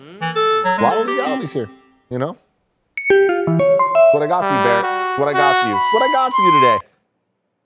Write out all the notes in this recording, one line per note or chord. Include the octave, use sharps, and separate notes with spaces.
E3
A4
F#3
G#3
A4
G4
C4
C#7
G4
F4
E3
C#5
C6
E5
G3
F#4
F#4
B5
C6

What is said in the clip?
A lot of legalities here, you know? It's what I got for you, Barrett. It's what I got for you. It's what I got for you today.